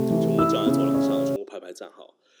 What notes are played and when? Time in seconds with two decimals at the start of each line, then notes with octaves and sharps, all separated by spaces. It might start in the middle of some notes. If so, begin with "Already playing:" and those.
Already playing: C3 A3 C4
0.10 E3
0.38 E4 E6
0.66 C#3
0.94 C#4